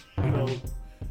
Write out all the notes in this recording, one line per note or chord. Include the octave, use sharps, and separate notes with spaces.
G2
C3
G#2
B2